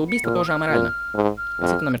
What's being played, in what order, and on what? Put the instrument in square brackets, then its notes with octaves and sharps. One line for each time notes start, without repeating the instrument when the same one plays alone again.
[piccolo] C#7
[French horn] A#2 [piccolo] F6
[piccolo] D#6
F6
[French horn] A#2
G#2
[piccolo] F6
[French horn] F2